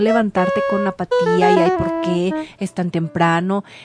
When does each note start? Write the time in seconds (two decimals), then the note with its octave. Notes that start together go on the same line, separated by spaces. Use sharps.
0.08 E5
0.37 C#5
1.12 B4
1.26 A4
1.42 G#4
1.56 E4
1.66 F#4
1.76 E4
2.30 D#4